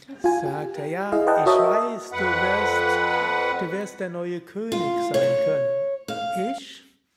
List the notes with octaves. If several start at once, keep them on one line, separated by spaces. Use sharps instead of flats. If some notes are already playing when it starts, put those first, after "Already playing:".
F4 G#5
G4
E4 G#4 D#5 F5
B4 D5 D#5 F#5 G5 A5
F#4 A#4 C#5 D#5 E5 A5
F2 B4 F#5
F4
C#5
F5